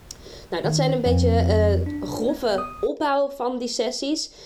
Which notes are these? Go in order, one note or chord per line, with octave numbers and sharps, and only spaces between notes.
D#3
F2
D4
B3
D#6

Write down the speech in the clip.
Nou, dat zijn een beetje uh, grove opbouw van die sessies.